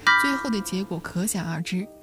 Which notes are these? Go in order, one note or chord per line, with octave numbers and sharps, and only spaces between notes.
B5 D6 F6 G6 A#6 B6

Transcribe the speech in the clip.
最后的结果可想而知。